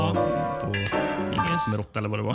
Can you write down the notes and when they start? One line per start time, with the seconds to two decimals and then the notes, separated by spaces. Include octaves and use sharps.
0.14 D#3 C#4 F4 B4 D5
0.74 G#6 A6 B6 D7 E7 F7
0.92 C#2 D3 F#3 C4 D#4 A4
1.15 G2 F#3
1.38 A5 D6 G6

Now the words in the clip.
var på min plats Yes. med råtta eller vad det var.